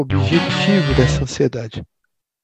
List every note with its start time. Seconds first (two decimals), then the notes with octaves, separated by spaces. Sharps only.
0.10 G2
0.33 F#3 B3 C#4
0.50 D3 F#3 D4
0.90 C#2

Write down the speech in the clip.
objetivo dessa ansiedade.